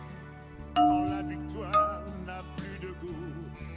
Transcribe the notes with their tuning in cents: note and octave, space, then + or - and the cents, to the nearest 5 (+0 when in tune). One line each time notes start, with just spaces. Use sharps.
D4 +40 F5 +45 E6 +0
D#5 +0 D#6 +0